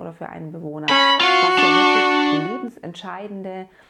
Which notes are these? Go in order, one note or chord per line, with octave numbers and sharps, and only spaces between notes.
C#4 B5
F4 F#4
D4